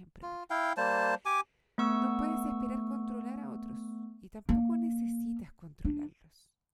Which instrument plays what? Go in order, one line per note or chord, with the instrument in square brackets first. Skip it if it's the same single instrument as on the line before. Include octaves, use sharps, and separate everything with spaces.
[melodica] F4
E4 F5 G5
G3 A#3 C5 A5
G4 G#5 D6
[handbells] A3 B3 C#6 E6
[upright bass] A#3
D4